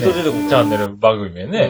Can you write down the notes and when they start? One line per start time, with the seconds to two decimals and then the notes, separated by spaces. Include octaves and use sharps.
0.06 E4
0.30 D4
0.52 D4